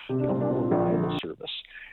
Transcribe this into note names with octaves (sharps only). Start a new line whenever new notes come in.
C3 G4
D4
C2 C4
D4
A#2 C4
A#1
D3